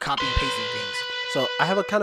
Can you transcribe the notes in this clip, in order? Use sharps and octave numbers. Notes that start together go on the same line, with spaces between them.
B4 C6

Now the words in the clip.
copy and pasting things. So I have a kind